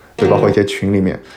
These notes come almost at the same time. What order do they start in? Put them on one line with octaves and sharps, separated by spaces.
A#3 D#3 F#3